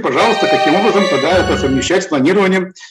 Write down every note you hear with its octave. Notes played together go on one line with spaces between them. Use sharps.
G4 D#5 G5
C#5 D5 B6
D2 G2 F#4 C#5 F#6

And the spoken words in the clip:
пожалуйста, каким образом тогда это совмещать с планированием